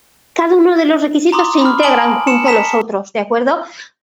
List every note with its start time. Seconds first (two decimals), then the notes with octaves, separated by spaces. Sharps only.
1.32 A#5 C6 D6 D#6
1.62 B5 F6
1.83 G#5 A5 D#6 D7 F#7
2.27 C#7 E7
2.46 A5 A#5 B6 E7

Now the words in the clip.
cada uno de los requisitos se integran junto a los otros, ¿de acuerdo?